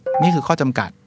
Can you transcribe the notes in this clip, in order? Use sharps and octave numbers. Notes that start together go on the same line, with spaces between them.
C5
G5
G#5